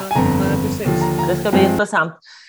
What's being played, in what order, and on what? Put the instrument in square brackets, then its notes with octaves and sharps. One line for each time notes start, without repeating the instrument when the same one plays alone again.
[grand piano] G#5
G1 F2 D3 A#5
D#2 D3 F3
A#5
A#5
G2 F3 G#3 C4 G5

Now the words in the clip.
Nej, nej, mm. precis. Det ska bli intressant.